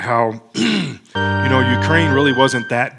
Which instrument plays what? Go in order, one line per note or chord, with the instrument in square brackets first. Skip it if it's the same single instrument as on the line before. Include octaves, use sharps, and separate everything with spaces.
[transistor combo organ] G2 A#4 [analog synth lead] G6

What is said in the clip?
how, you know, Ukraine really wasn't that